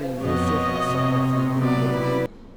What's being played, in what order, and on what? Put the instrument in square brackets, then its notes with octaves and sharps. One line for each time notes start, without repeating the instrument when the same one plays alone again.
[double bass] F2 [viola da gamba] B2 [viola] C#5 D#5
[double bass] C3
[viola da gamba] F#3 D5 [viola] B3
[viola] E4 B4